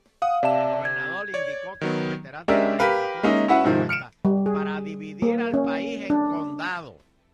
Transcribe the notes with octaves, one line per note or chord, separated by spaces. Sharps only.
F5 F#5 D#6
C3 D5 E5 A5 E7
G#6
C#5 D5
D#3 F#3 B3
G#3 C#4 D4 G4 A#4 E5
G4 A#4 B4 F5
G#3 A#3 C#4 D#4 E5
C#4 E4 F#4 B4 E5 F#5
G#2 C3 D#3 F3
F6 C#7 D7 E7
G3
G#4
A#3
C#4
D4